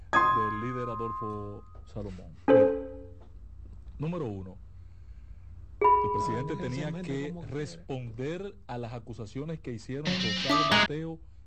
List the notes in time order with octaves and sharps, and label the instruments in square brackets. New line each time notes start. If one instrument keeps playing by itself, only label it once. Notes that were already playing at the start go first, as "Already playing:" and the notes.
[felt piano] C6 D#6 G#6
[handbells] C#4 A4 C5
[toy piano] G#4 B5
[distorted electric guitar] G#2 E3 [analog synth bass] F#3
[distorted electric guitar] C4
E3 C4
[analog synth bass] D4 [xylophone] E5 D6 D#6
[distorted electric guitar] G#2 C4 [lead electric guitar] G#3 [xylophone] A#5 F#6 F7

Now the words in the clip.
del líder Adolfo Salomón. Mira, número uno, el presidente ah, tenía que responder a las acusaciones que hicieron Rosado Mateo